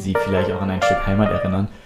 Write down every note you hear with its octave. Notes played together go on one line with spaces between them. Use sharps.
A#4 D5
A4 C5
D5 F5
D#5
D5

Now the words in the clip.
sie vielleicht auch an ein Stück Heimat erinnern,